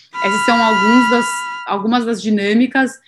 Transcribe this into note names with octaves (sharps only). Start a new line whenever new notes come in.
B5 F6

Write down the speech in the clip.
essas são alguns das algumas das dinâmicas,